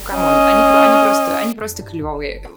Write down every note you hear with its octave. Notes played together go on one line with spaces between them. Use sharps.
C#4 D#5